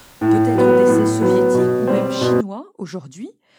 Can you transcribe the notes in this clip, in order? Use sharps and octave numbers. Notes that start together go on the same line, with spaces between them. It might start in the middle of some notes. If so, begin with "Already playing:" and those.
A2
F#3 B3
A2
F#3 B3
B2
G3 C4
B2